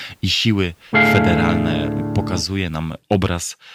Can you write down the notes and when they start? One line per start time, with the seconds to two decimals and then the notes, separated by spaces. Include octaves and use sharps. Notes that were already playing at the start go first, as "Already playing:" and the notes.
0.93 D2 A2 D3 A3 G#4 F5